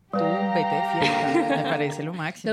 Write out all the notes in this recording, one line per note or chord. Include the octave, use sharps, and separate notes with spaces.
G3 G4 B4 F5 A#5
D3 A#3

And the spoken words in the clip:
tú vete de fiesta, me parece lo máximo.